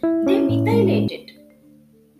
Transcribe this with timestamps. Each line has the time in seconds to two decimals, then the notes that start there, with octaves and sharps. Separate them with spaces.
0.03 E4
0.27 C#4
0.49 A2
0.72 G#3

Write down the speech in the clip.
they methylate it.